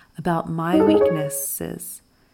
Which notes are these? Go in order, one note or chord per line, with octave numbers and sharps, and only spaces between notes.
D#4
A4
D#4
G#4
C#5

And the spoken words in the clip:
about my weaknesses,